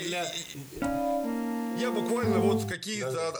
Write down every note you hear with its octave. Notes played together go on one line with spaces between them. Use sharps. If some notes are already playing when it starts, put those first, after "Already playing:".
C#4 D#4 D5 F5 B5
A#3 A5
F4 C5 A5
G#2 A3 G4 F5 F#5